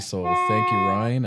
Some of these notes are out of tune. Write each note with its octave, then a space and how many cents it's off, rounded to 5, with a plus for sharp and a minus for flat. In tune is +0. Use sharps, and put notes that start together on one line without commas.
F#4 -45